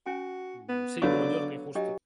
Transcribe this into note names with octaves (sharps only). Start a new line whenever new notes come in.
C#4 F#4 G#5
B3
D3 F#3 B3 C#5 D5 F5 C#6
F#3 D4 G4 D#5